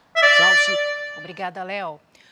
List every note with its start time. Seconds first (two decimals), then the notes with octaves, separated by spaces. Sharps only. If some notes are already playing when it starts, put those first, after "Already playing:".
0.16 E5
0.22 D5